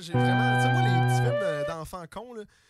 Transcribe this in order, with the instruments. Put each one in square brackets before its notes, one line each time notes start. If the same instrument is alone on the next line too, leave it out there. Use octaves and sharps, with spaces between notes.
[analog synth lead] B2 [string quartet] G5
[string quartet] D5